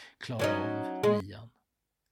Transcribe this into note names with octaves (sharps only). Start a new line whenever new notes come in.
F#3 C#4 D#4
G#3